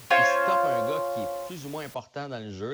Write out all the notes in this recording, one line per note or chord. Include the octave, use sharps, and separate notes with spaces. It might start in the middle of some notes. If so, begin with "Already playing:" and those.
C#4 F4 C5 C#5